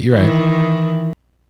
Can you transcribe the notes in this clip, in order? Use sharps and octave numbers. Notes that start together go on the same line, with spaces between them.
D#3 E3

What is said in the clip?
You're right.